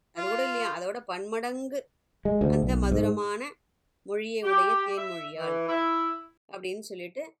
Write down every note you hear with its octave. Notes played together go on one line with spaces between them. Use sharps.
F4
G#3
D2
B1
G#2
G4
E5
E3
E4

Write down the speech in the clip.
அது கூட இல்லையா? அதோட பன்மடங்கு அந்த மதுரமான மொழியை உடைய தேன்மொழியால் அப்படின்னு சொல்லிட்டு